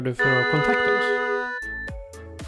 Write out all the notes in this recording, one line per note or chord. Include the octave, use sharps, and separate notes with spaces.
B3 G#4 B4 A6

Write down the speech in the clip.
du för att kontakta oss.